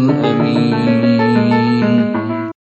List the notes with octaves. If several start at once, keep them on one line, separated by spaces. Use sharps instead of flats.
D3
G#4
D3
D3
A3
C#4
C#4
A4
G#3
A4
A4
G#3
G#3
A2
E4